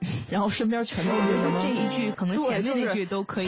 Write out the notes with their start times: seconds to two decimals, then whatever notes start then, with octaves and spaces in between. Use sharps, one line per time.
1.03 G3 A#3 E4 A#4 C5
1.41 B3 A#4
1.75 D3 C4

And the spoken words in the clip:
然后身边全都是什么？这一句可能前面那句都可以。